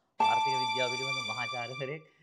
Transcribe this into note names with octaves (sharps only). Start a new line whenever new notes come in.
A5 D6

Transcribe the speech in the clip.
ආර්ථික විද්‍යාව පිළිබඳ මහාචාරකරෙක්